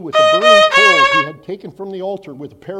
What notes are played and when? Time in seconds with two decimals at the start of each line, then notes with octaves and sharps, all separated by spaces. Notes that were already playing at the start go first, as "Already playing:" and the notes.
0.14 D#5
0.42 D#5
0.73 C#5